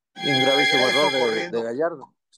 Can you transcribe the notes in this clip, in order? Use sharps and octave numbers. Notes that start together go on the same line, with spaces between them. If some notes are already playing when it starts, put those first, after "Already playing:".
G5 G#6 C7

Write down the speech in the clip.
Y un gravísimo error de, de, Gallardo.